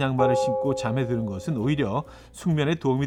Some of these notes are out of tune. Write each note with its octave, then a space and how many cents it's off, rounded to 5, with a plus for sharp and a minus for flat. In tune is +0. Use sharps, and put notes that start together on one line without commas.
G#4 -30 C5 +0 G#5 +0